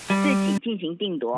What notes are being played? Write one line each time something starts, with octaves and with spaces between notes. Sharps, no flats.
G3